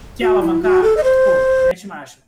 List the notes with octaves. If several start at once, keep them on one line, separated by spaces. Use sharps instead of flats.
F#4
E4
F#4
A4
D#5
C5